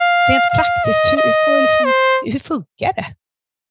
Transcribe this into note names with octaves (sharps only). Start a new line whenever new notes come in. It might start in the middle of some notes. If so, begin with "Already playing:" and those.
Already playing: F5
F5
D#5
D#5
C5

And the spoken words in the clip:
rent praktiskt, hur, får liksom, hur funkar det?